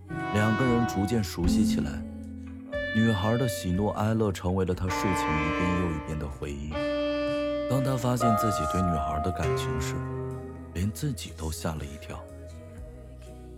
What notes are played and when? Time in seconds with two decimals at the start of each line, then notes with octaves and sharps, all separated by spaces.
0.10 F#2 C#3 E3 D#4 E4 F#4 B4 F#5
1.44 A3 C4
2.73 D5
4.88 D3 D#3 D4 A4 C5
6.72 D4
8.20 D#5 F5 G#5
9.43 C3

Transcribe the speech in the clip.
两个人逐渐熟悉起来，女孩的喜怒哀乐成为了他睡前一遍又一遍的回忆。当他发现自己对女孩的感情时，连自己都吓了一跳。